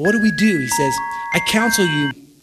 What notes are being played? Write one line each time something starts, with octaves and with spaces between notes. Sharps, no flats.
G#6
B6
A#5
C#6
C7
G6
F#7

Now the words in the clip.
what do we do? He says, I counsel you